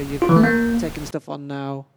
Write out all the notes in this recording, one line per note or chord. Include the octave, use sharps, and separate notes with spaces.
F4
E3
A3
A#3